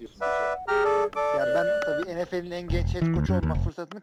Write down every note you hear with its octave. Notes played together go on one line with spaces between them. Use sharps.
B4 D5 E5 F#5
G4 G#4 A#5 F6
A4 D5
A4 D5 D6
F#6
E1
E3
D2
F#2
D#2
F1